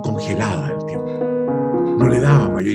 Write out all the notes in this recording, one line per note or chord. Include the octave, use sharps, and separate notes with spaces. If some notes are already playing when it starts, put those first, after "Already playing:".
Already playing: G#3
D#3
D#3
D#3
B3
B3
C#3
F3
C#2
A#3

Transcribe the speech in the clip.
congelada del tiempo. No le daba mayor